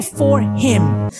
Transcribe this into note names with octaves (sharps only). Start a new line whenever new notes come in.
G#2
G#2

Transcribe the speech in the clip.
for him.